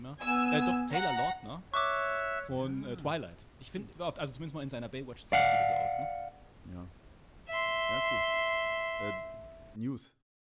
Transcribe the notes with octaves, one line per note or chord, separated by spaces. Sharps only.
B3 G#5 E6
F#5 A#5
C#5 E5 C#6 D6 F#6
D5 F5 F#5
E5 C6